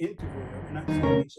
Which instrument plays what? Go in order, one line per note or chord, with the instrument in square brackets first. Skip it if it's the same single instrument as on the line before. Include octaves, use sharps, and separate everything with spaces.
[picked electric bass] G1 F#2
[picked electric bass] E2 G2 [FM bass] D#3 [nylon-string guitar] D#4
[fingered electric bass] C3 A3 [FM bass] C#4 [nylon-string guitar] A#4